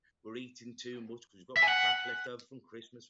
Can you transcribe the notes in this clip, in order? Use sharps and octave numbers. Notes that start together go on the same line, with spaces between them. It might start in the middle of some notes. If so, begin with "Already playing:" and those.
E5
G#5
F#5